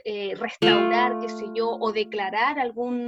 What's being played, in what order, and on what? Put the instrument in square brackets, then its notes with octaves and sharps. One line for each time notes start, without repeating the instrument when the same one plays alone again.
[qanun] A3 F4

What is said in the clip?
eh, restaurar, qué sé yo, o declarar algún